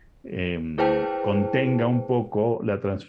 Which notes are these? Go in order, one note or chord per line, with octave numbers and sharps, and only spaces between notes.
E4 G#4 B4 C5 G5 A5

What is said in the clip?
eh, contenga un poco las